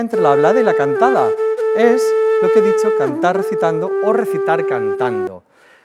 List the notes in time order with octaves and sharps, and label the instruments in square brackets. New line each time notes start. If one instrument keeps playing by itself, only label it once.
[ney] A4
G4
A4
A4
B4
A4
D4
E4
F#4
G4
A4
A4
G4
G4
G4
F#4